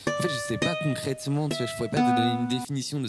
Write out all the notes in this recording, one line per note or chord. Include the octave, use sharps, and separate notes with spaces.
D5
D#5
E5
B3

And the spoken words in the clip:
fait, je sais pas concrètement, tu vois, je pourrais pas te donner une définition de